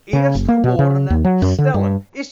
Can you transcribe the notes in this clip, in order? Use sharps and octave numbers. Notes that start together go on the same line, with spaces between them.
C#3
F#1
A#3
B2
C#3
D#2
F#3
F#2
D3
G2